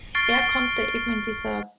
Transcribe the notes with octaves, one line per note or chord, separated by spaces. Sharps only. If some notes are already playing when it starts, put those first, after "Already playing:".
C#6 F6 A6 C7 D7 G7